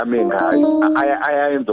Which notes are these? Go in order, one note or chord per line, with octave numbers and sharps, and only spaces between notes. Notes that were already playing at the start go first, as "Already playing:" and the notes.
F4
D5
E4
D4
D#4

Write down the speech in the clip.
ame ngayo ayayenza